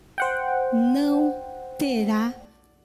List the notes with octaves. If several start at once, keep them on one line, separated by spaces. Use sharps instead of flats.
C5 F#5 G5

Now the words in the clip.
não terá